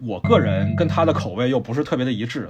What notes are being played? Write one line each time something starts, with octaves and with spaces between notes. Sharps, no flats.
G2 D3 E3 G3 E5 C7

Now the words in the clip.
我个人跟他的口味又不是特别的一致。